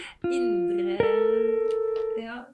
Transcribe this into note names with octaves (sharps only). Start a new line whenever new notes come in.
F4
A4 A#4